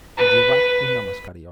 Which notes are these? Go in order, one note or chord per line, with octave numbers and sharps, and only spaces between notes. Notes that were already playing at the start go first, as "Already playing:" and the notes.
B4